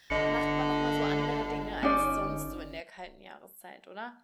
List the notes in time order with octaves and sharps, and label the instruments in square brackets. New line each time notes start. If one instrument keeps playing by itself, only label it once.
[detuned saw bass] G1 [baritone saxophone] D3 [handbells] D#5 C#7
[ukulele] C#4 D#4 D5